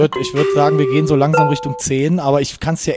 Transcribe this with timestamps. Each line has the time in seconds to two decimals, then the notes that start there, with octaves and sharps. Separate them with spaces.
0.13 F#4 C6
0.37 G4
1.33 B4 A5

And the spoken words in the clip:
würd, ich würd sagen, wir gehen so langsam Richtung 10, aber ich kann es dir